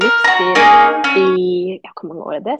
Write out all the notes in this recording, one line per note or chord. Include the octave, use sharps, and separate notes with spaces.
A#4
F#4 A#5
A#3 C#4 D#4 G#4
C#4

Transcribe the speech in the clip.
livsstil i ja, hvor mange år er det?